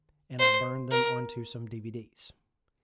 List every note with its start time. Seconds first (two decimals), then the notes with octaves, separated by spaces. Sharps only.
0.39 C5
0.91 A#4